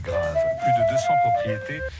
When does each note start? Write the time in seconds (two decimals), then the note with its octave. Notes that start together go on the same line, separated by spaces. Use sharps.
0.07 C5
0.12 D5
0.34 E5
0.57 F5
0.79 E5
0.94 E5
1.01 F5
1.35 D5
1.47 C5